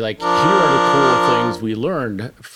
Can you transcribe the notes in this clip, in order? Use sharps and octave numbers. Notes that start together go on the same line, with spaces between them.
F3 D4 A#4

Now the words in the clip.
like, here are the cool things we learned,